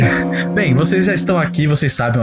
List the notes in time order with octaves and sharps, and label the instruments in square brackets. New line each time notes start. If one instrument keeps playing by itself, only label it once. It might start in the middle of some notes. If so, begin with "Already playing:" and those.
[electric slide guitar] F3 B4 D#5 [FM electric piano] C4 C#4 F4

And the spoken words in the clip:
Gostei. bem, vocês já estão aqui, vocês sabem